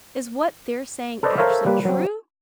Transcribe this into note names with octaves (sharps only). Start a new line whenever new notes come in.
A4 B4 C5 D5 D#5
A4 A#4 C5 C#5 E5 F5
G3 A#3 B4
F#3 C4